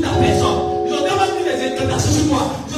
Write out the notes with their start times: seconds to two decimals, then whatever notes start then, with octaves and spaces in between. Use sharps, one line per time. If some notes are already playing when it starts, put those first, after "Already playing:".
0.12 F4 G#4 C#5 D#5 F#5